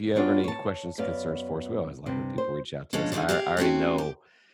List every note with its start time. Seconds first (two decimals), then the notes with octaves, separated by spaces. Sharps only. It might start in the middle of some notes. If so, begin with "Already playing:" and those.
0.15 G3 B3 C#4 D4 F4
0.44 C#5 A5
0.98 F#2 B3 D5 F5
2.06 G2 C3
2.38 C5
2.93 B2 F3 G#3 C#4 D4
3.12 D3 D#3 F#3 D#4 G#4
3.29 G4 G#4 E5 F5
3.57 A3 C4 C#4 F#4
3.98 G4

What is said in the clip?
you have any questions, concerns for us, we always like when people reach out to us. I, I already know,